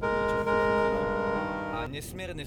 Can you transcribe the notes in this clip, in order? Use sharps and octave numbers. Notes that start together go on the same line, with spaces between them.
G#3 A#4
G#3 A#4
G2
D#3